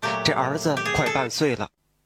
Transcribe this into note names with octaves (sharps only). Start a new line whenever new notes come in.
A#2 F#3 A3 G4
G4
G#4
A4